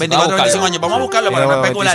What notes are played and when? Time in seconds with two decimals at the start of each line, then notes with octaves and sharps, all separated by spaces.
0.41 D5
0.54 G4
0.67 F4
0.81 F4
0.94 G4
1.07 G4
1.20 G4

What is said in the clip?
24, Vamos a 25 años. Vamos a buscarlo para no especular.